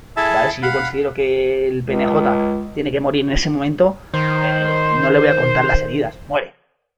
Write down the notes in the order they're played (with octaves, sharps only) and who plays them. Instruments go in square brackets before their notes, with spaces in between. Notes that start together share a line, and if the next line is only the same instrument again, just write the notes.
[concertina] E4 G#4 A4 E5 A5
F5 F#5 B5
[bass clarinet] C#2
[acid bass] D#3 [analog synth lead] C5